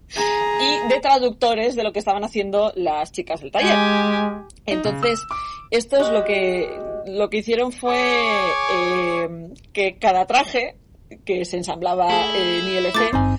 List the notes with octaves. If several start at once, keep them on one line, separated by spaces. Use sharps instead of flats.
G#4 A#5
G#3 G4 G#5
D#4
C#3
E6
D6
G#3 F#4 G4
G#4 C#5 G#5 C#6 D6
A3 E4 G#4
A3 F4 A4 D6 A6
G#1 G2 C4 D#4 G#5